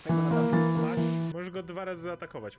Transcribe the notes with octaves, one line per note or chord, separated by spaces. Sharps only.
E3
A#3
E3 A6
A#3
E3